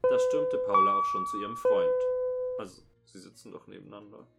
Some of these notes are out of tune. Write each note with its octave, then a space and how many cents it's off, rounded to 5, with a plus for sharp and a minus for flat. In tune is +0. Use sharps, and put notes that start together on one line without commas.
B4 +40
D6 -45
B4 +35